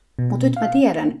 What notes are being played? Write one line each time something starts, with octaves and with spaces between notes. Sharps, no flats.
B2
F5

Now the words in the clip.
Mutta nyt mä tiedän,